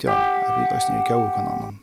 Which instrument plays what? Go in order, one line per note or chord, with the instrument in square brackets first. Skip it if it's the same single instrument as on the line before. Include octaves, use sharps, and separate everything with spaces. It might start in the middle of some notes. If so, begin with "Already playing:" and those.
[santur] G4 [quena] F#5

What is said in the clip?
Jan at vi då snir gå kan annan